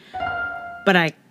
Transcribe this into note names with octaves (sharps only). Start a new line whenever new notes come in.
F#5
F5
F6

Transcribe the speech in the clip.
But I